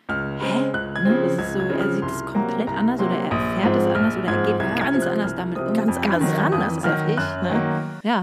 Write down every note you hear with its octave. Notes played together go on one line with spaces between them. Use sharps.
C#2 F6
C#3 G#3 C4
C#2 F#6
G#6
C#3 F3 C4
C#2 G#6
G#6
C#3 F3 C4
F6
C2 C6
C3 F#3 A#3 A#5
C2 A#5
C3 F#3 A#3 C6
A#1 D#6
G#2 F3 C4
A#1 F6
G#2 F3 C4 G#6
C2 G#6
G#6
C3 F3 C4
F#6
C2 F6
C3 F3 C4 D#6
F2
D#3 F#3
F2 D#6
D#3 F#3 F6
F#2 F#6
D#3 F#3 A#3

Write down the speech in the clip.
hä? Ne? Das ist so, er sieht es komplett anders oder er erfährt es anders oder er geht Ja. ganz anders damit um. ganz anders ran an als Sachen. ich. Ne? Ja.